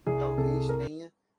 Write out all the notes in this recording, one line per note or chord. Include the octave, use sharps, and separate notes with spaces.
C2 G#4
C3 A4
A#4